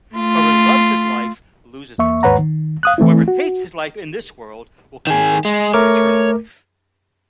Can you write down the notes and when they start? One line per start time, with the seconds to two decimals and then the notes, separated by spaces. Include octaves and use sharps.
0.17 A3 F4
1.98 E2 A#3 E5 C#6
2.23 D#2 G#2 B4 C#5 F#5 A#5
2.39 D#3
2.83 F5 D#6 F#6
2.98 E3 A3 C4 E4
3.28 F#4
5.07 D#3 G#4
5.45 G#3
5.74 A3 A#4 C#5 D6